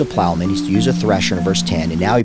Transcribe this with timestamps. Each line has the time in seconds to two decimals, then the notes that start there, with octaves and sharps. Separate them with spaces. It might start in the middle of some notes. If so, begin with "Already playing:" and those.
Already playing: F#4
0.13 F3
0.45 D4
0.75 F3
1.06 A#3
1.37 F3
1.68 A#3
1.99 F#4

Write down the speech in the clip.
a plowman. He's used a thresher in verse 10. And now he